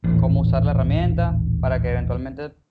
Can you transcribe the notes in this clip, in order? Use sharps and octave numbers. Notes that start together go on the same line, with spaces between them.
D#1 A1